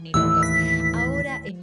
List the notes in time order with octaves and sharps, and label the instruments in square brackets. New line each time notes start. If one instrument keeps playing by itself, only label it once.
[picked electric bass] D#2 A2 E3 [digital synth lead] E6
[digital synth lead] B6